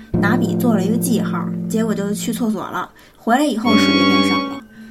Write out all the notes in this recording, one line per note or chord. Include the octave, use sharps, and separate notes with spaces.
A2 F3
G2 C#4 C#6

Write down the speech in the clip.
拿笔做了一个记号，结果就去厕所了。回来以后水就变少了，